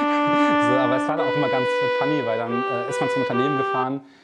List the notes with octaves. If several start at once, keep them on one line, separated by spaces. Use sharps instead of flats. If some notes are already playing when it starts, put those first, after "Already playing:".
Already playing: D4
B4
G4
B4
G4